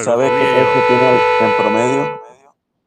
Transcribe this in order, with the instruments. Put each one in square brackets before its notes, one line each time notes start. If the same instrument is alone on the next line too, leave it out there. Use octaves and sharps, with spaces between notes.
[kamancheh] A4 B4